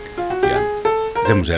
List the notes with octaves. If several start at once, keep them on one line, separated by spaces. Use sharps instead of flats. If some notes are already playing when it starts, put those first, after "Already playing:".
Already playing: G#4
F4
F#4
G4
G#4
A4
A#4
C5